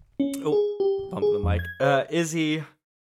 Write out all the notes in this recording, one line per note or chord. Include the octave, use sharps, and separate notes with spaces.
C#4
G#4
G4
G#4
F2
G#6
C5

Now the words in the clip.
oh, bump the mic. Uh, Izzy,